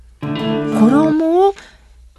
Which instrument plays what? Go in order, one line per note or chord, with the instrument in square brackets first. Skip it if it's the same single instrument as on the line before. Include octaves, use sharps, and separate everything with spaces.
[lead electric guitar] D3 [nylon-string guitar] A3
[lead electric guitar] E3 [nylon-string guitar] A3
[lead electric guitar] D3
[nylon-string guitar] A3
G3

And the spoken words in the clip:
衣を